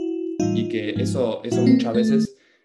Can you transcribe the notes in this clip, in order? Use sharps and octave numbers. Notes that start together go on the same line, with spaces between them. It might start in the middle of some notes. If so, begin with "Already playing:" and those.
Already playing: E4 F#4
A2 E3 G3 D#4 F4
G#2 F3 G#3
A#2 F3 G#3 E4 F#4
A#3 C4
A#3
A3
D#3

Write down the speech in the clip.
y que eso, eso muchas veces